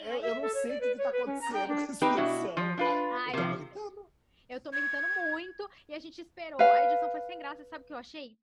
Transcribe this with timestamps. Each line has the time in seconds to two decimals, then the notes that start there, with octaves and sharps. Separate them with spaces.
0.22 E5
0.42 A4
0.54 C#5
0.69 D5
0.81 B4
0.98 C#5
1.12 B4
1.26 C#4
1.41 A#5
1.54 G5
1.68 D4
2.02 C4 D#4 G4 B4
2.17 B2 D4 E4 F#4
2.57 F3
2.78 D4 F4 B4
3.34 C3 F3
4.73 G#6
6.59 B4 F5